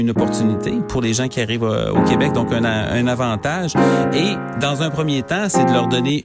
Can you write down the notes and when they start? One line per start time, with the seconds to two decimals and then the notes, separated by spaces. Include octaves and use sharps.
0.15 A#2 G#3 D#4 G#4
1.95 F2 D#3 G#3 C4
3.75 C#3 G3 C4 F4 A#4
5.54 F3 C4 G4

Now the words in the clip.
une opportunité pour les gens qui arrivent euh, au Québec, donc un, un avantage. Et dans un premier temps, c'est de leur donner